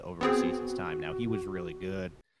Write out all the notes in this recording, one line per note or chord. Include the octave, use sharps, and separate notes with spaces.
B3 C4 F#4 G#4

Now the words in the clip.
over a season's time. Now he was really good